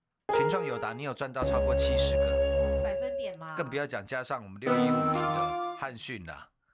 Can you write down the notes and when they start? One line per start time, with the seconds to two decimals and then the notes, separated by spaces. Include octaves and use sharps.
0.29 G#4 A#4
1.42 C#2 C#5
4.67 D#3 B3 C4 E6
5.15 F4 F5 D6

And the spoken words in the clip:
群创友达你有赚到超过七十个？百分点吗，更不要讲加上我们六一五零的汉讯啦，